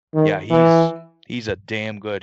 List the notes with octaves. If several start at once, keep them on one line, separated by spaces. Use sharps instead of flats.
D#3
E3